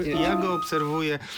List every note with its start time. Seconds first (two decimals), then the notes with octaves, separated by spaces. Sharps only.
0.12 D4 E4 F4 D#6
0.43 D#7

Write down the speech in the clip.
ja go obserwuję,